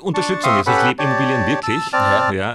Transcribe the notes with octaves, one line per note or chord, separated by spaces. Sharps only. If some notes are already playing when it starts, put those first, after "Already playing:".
D4 A5 C#6
C4 E5 F5 C6 C#6 D#6
C#4 G4 A4 B4 F#5 B5
G4 C#5 D5 A5
A5 E6
C4 D5 A5 F6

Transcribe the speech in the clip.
Unterstützung ist, ich lebe Immobilien wirklich. Ja. ja.